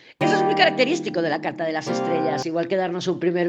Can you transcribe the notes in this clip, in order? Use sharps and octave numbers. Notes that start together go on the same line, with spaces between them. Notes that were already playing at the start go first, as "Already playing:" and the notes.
D#3 G3 A#3 D#5
C3 G3 A#3 F5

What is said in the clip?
eso es muy característico de la carta de las estrellas, igual que darnos un primer